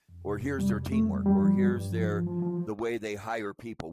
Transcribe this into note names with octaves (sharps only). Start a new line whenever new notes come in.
F2
C3
F2
C3 G3
F2
F2 A3
G3
G2 G3
F3
G2
G2
F3
F3
F3
F3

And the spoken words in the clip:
or here's their teamwork or here's their the way they hire people.